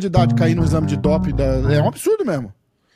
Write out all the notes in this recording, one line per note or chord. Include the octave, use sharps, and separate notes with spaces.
A#2 C#3 A#3
F1 F#2 B2
G2
E1 B1 F#3
A1
A2 D3